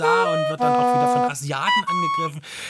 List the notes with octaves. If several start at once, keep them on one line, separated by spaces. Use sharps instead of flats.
A#4
D#5
B3
B5
C#6